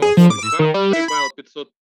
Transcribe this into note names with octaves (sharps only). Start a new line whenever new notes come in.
G#4
F3
D6
E6
D#3
G3
E4
B5